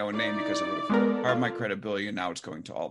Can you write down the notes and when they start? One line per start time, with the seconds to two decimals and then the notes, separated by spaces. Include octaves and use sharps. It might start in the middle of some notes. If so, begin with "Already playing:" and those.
0.12 D#4 E4 D5
0.90 G#3 B3 A4 A#4 D5
1.28 F4